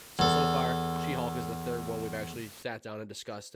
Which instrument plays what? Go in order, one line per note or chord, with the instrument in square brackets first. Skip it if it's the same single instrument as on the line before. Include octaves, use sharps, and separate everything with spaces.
[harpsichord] E2 A4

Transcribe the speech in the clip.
So so far, She Hulk is the third one we've actually sat down and discussed